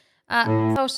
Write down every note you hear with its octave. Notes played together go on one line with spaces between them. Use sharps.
A2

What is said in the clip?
að þá